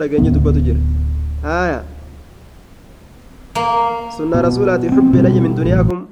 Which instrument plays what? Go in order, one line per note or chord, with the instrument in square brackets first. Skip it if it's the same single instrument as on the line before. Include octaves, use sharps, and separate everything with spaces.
[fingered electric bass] D1 D2 F#3 B3
[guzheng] A#3
[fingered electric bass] B2
C4
B2 G3
A1